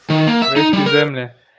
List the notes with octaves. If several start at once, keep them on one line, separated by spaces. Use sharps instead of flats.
D#3
A#3
E5
D#4
G3
A#4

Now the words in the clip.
Vesti zemlje.